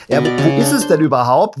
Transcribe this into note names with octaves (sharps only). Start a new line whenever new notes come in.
B2
D5
C#3
D4
C5